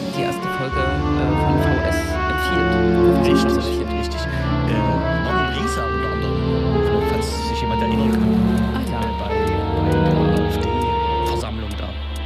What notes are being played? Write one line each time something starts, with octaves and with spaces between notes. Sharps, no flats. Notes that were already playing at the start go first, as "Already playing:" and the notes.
Already playing: C#3 F#3 A3 C#4
F4
F#4
F2 D3 G3 B3 F#4
D4
D#4
E4
E4
F#4
G#2 F3 A3 C#4
G4
F4
E2 C3 E3 A3 C#4 E4
D4
D#4
E4
F#4
G4
F2 C3 E3 A3 C4
G#4
A4
A#4
A#2 F#3 A3
C5
A#4
F#2 D#3 G3 A#3 A4
B4
G#4
A#4
F#2 D3 F3 A#3 C#4